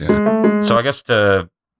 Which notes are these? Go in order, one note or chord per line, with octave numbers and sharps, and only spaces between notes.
G#3
A3
G#3